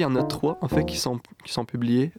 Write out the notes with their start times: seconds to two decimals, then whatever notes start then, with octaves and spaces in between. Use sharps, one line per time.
0.18 D3 D#4 F4
0.49 F#4
0.72 D#2 D#3 F3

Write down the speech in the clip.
Il y en a trois, en fait, qui sont, qui sont publiés.